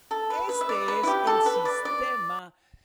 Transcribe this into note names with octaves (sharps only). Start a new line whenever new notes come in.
A4
B4
B4
E5
D5
B4
E4
G4
A4
B4
D5
D5